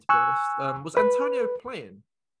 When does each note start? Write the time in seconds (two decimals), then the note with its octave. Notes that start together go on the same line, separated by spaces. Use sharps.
0.09 G#5 C#6 E6 F#6
0.97 B4